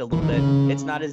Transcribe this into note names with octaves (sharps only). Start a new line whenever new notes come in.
E3
D#3
C#3